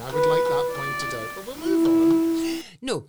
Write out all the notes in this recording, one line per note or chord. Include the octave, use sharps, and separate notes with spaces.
B4
D5
E4